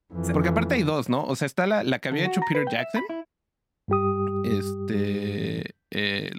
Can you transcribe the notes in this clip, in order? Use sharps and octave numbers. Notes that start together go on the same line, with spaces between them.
F2 E3
D3
F#4
A#5
B4
G5
E5
B5
E4
G2 G3 G4 D#6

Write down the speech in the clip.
porque aparte hay dos, ¿no? O sea, está la, la que había hecho Peter Jackson, este, eh,